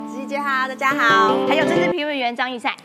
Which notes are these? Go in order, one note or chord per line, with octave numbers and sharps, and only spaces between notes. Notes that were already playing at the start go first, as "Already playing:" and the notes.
Already playing: A3 D4
D4
G3
C4
C4
G3
A3
F3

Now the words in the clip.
时期姐好，大家好。还有政治评论员张义善。